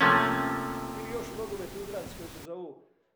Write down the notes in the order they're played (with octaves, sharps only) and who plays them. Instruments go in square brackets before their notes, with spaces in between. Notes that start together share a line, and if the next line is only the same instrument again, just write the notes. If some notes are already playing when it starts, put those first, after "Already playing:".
[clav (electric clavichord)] C3 F3 A3 A#3 C#4